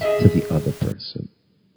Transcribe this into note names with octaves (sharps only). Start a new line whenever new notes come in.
G#4 D#5 E5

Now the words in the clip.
to the other person.